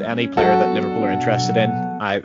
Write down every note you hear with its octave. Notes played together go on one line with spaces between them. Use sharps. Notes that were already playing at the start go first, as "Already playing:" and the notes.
Already playing: G3
C#4
F#3 F#4 A4
B3
D4
B2
F#3
B3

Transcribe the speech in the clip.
any player that Liverpool are interested in, I,